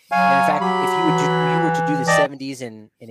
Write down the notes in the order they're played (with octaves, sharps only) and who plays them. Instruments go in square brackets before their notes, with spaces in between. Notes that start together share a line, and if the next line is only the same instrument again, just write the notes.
[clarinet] F#3 [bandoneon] C#5 F5 G#5
[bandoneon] F#3 B5 [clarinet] G4
[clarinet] E3
[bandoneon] D5 G5 A5 [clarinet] D#5